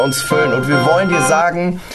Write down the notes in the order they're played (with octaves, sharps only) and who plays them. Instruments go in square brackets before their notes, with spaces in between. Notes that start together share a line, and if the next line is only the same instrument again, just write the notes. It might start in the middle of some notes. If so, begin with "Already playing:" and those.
Already playing: [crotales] F6
[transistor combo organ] C3 F3 C4 F4 C5
[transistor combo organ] C3 F3 C4 F4 C5 [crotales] F6
[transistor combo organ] G3 C4 G4 C5 [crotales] D#7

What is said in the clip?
uns füllen. Und wir wollen dir sagen,